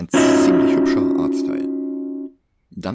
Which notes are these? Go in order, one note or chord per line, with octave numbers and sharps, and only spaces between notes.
C#4 D#4 F4 F#4 D#5 E5